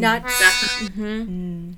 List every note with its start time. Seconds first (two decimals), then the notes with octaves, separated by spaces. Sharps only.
0.25 B3